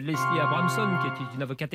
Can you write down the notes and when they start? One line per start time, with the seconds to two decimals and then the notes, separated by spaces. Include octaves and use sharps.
0.14 C3 F4 C6 C#6 F6